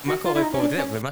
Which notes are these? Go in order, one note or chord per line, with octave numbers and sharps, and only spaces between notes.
F#4
F4
E4
D#4
C#4
D4
C#4